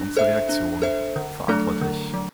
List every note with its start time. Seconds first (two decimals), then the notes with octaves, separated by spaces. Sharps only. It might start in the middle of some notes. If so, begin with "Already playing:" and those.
Already playing: D4
0.17 A4 C5 E5
0.49 D4
0.82 A4 C5 E5
1.16 D3
1.48 F#3 A3 D4 A4
1.81 D3
2.14 F#3